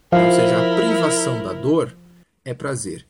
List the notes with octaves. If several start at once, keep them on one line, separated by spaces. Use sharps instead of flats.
F3 E4 A#4 F5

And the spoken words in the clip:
Né? Ou seja, a privação da dor é prazer.